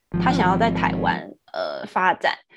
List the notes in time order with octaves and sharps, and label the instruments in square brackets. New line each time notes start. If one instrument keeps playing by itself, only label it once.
[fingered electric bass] G#1 [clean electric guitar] F3